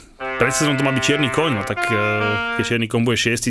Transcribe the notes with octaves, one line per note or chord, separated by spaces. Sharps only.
C3
F4
A#3